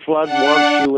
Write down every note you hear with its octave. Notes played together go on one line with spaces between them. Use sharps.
D4 F#5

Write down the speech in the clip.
Flood wants you